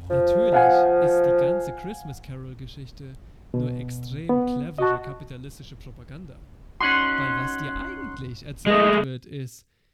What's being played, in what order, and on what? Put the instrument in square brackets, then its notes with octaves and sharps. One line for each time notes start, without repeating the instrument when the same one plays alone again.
[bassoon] F3
[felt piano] F5 F#5 G#5
[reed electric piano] B2
B3
[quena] F#4 [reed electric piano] D#5 A5
[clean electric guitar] C#4 D#4 F#4 [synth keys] C6 F#6
[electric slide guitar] G#3 A3 [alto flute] D#5